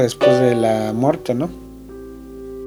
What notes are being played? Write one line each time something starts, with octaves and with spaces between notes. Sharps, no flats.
F#4 G4 B4 D5